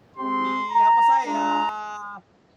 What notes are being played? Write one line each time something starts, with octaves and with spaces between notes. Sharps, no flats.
G#3 C4 G4 C6
A#5
G#3 D4 F4 A#5